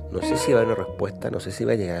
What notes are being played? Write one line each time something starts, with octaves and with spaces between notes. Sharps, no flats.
D#4
A#4
B4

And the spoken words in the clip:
No sé si va a haber una respuesta, no sé si va a llegar a